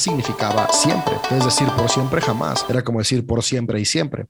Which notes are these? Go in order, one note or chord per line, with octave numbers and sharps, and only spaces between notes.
A4
G4
F#4
F#4
E4
E4
D4
E4
F#4
A4
F#4
D4
D4
G4
E4
G4
A4
G4